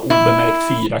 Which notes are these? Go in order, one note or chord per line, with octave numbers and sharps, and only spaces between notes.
E4